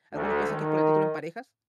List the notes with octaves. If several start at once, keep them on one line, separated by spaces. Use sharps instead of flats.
D2
D#3